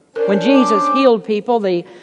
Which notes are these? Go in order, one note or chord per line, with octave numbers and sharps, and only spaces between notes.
C#4 D4 A#4 C5
D6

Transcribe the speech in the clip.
When Jesus healed people, the,